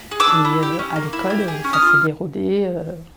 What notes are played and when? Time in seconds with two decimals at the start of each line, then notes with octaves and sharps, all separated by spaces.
0.11 G#4
0.20 D6 E6
0.27 D4
0.45 E4
0.63 G4
0.79 C#4
0.96 A#3
1.13 E4
1.30 G4
1.48 G#4
1.64 C#4
1.73 D#6 F6
1.82 F4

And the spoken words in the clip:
Et euh, à l'école, ça s'est déroulé euh,